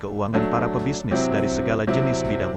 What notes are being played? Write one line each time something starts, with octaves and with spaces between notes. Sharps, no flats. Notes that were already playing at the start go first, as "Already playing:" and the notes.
F#3 A3 D4
C3 F#3 C4 E4
C3 F#3 C4 E4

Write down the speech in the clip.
keuangan para pebisnis dari segala jenis bidang